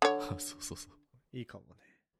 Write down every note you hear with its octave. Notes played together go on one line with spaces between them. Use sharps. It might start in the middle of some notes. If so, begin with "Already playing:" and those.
D3 C#5